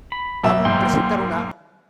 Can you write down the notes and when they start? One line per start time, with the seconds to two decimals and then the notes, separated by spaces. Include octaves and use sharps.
0.12 B5
0.43 B1 A#3 E5 E6
0.65 G#2 G5 C6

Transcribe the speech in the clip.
a presentar una,